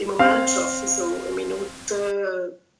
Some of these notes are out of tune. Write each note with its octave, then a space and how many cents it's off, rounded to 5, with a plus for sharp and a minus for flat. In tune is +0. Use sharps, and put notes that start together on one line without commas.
C4 +0 F5 +0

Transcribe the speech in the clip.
Im Moment schaffe ich so eine Minute